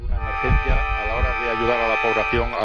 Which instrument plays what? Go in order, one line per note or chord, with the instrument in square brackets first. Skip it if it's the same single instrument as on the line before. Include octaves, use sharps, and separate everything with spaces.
[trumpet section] G3 E4 A4 D5 G5 D#6